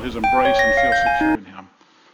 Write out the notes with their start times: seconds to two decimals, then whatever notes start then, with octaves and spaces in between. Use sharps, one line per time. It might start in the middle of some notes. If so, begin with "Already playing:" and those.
0.24 G5
0.45 C#5
0.59 A#6
0.77 F5
0.92 G6
1.06 G#5
1.21 D#4